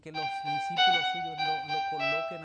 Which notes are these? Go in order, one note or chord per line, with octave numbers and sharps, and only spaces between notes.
G5
G5
F#5
G5
G5
E5